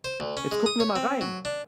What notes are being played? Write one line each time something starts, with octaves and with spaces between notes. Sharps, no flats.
C5
D2
C#4
G#3
D#6
C#5
C4
F#3
D4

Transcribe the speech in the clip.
Jetzt gucken wir mal rein.